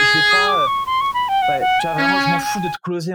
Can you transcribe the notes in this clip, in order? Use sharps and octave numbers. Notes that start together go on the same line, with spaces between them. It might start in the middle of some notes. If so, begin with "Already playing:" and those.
Already playing: G#4
D#6
D6
C#6
C6
C#6
B5
G5
F#5
F#5
G#5
C#4